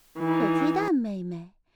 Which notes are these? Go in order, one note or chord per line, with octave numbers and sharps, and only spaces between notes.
E3 D#4